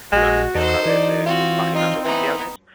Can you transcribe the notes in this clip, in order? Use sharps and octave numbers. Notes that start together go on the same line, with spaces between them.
A#1 G#3 F#4
E2 D#4 A4 C5
E3 D5
C4 F4 F#4
D#4 F4
E3 B3 D#4